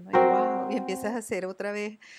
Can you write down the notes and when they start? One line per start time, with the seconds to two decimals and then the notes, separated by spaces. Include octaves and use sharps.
0.13 C4 F#4 A#4 C5